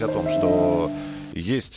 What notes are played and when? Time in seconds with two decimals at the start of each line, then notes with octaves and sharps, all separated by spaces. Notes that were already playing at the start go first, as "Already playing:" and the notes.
Already playing: D#3
0.08 C5
0.14 D#3
0.26 E5
0.36 G2
0.42 D#5
0.58 D3 E5